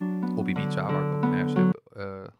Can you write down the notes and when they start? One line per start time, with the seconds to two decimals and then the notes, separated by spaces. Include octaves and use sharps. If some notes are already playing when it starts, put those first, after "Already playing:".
Already playing: F#3 D4
0.22 B3
0.56 D3
0.89 D3
1.23 B3
1.56 F#3